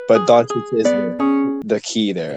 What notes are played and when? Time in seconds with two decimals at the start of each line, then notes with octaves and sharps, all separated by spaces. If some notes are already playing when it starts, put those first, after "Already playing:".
Already playing: B4
0.15 G#4
0.50 G#4
0.84 B3 D5
1.20 C#4 G#4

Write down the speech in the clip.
but Doncic is the the key there.